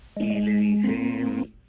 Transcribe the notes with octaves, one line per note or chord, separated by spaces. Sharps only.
G#3
G#3
A#3 C4